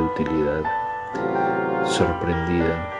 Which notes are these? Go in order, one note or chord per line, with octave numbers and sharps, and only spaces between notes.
A1 C3 F#3 F4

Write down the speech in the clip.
utilidad. Sorprendida,